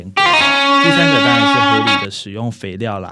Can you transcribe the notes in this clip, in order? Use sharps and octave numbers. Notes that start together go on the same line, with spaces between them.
G4
F4
D#4
C#4
C#4